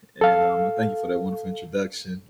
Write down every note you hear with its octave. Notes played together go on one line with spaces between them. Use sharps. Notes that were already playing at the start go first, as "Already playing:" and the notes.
A4 F5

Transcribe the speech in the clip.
And um, i thank you for that wonderful introduction.